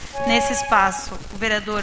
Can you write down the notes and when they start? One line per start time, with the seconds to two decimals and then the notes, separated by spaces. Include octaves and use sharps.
0.13 C#5 G#5